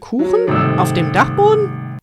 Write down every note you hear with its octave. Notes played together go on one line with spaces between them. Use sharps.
F#3
G#1 C3 G3 A3 C4 E6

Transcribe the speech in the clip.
Kuchen? Auf dem Dachboden?